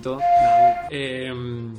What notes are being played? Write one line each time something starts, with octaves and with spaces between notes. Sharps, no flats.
F5